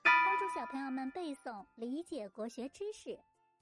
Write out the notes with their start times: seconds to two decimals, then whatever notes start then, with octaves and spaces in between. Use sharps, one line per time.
0.05 B5 D#6 F6 A6 D7 D#7